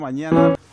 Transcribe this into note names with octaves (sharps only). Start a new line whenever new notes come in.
E3 C#4